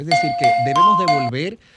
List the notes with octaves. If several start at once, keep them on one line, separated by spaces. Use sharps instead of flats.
F5
F5
C6
F5